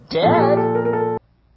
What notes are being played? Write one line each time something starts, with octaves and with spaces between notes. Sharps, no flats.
A#2 F3 A4
A4
G4
A4
A#4
A#4
A4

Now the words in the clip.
dead